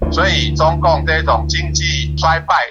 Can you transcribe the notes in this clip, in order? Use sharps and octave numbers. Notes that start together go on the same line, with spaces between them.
D2 D3 E3 F3